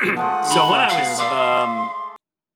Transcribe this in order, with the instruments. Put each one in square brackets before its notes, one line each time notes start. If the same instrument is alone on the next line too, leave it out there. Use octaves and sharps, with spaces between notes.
[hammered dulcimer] F3 G#3 A3 [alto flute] F#5
[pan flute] B5
F5
[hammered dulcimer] D5 E5 [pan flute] F5 [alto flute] C6